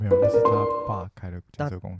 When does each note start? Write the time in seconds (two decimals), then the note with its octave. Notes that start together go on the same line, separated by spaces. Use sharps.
0.11 B4
0.22 D5
0.34 A#4
0.45 C6